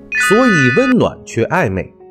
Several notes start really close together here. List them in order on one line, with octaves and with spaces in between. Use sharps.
D#7 A6 B6 F#6 D#6